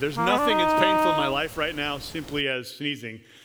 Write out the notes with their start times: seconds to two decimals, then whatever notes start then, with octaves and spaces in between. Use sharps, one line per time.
0.17 A#3
0.28 B3
0.39 D4
0.50 D#4